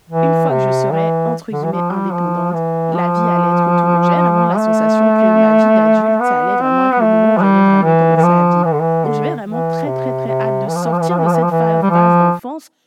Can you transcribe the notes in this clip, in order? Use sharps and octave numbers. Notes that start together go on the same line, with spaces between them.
E3
C3
E3
D3
E3
F3
G3
F3
E3
F3
A3
B3
C4
B3
A3
F3
G3
E3
E3
F3
E3
D3
E3
D3
E3
C3
C3
E3
F3
E3
F3
E3
F3
E3
F3
E3
F3
E3
G3
F3